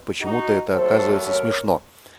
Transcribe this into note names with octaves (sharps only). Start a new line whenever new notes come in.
D#4 F#4
D#2 D#3 F#3 A3 A4 C5
A#4 C#5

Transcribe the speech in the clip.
почему-то это оказывается смешно.